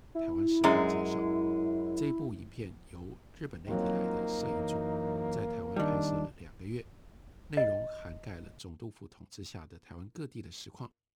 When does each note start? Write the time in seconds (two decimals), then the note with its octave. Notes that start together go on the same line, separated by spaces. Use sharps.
0.15 E4
0.64 F#2 G#3
3.67 F3 F#3 A#3 C4 D#4
4.39 F#2 E3
5.76 D#3 G3 D4
7.57 D#5